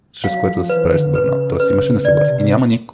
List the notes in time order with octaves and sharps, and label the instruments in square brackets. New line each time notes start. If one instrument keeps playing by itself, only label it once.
[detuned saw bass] F#3 [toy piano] F5
[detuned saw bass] F3
[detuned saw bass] E3 [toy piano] B4
[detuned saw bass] D#3
D3
[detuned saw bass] C#3 [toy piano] B4
[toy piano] B4
[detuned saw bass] D3 [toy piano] D5
[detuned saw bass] C3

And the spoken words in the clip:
чрез което да се справиш с бърнаут. Тоест имаше несъгласие. И няма